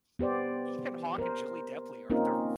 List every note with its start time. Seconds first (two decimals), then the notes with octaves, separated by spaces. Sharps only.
0.19 B3 G4 C5 D5
1.18 A#4 C5
2.10 A#3 C4 C#4 D#4 F4 A#4